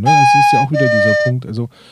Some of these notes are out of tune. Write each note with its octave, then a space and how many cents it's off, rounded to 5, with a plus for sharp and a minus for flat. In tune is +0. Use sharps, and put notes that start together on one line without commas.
G#5 -15
D5 +45